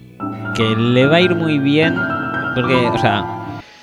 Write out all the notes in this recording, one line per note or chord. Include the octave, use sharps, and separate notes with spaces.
A2 G3 D4 E6
F6
E6
D6
A2 F3 A3 D4 F6
G6
C3 E3 A3 D4 G6
F6
E6
E6
G6
F6
A2 F3 C4 D6
B5
A5
G5
F5
D3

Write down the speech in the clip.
que le va a ir muy bien. Porque, o sea,